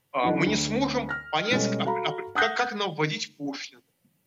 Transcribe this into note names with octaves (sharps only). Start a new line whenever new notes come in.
D#3 E3 F#3 D4 A4
D2
F6 A#6
B2 G3 G#3 C#4 A4 D#5
F#4 A4 F5 A#5 B5
F#5 D#6 F#6 G6 A#6